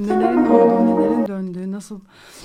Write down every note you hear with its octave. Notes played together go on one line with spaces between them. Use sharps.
F#4
F4
D#4
A#3 C#4
D#4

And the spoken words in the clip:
nelerin olduğu, nelerin döndüğü, nasıl